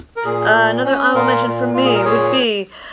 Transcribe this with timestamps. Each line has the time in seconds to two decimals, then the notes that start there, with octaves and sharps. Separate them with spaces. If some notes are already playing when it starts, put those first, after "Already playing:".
0.16 A#4
0.25 A#2 G#4
0.55 A#2
0.85 C#4
1.15 A#2 F4 A#4
1.45 A#2
1.74 A#2 F4
1.85 G#4
1.95 A#4
2.05 A#2 G#4 C#5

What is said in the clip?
Uh, another honorable mention for me would be